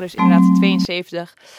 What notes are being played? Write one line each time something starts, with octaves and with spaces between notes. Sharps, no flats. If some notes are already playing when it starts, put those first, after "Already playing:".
F#3 A3 C4